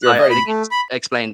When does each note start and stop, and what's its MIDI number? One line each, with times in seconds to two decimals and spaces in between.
0.03 0.14 90
0.18 0.27 75
0.30 0.43 83
0.47 0.63 57
0.71 0.81 83